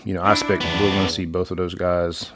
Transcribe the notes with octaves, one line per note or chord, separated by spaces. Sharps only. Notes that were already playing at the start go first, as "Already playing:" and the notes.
D4 E4
E2 B3 D4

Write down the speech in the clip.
You know, I expect we're going to see both of those guys.